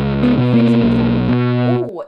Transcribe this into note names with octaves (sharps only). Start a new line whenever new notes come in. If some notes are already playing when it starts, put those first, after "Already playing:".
Already playing: C#2
B3
B2
A#3
B1
B2